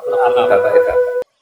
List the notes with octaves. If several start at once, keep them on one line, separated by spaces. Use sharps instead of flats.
B4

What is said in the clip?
Bapak itu bapak.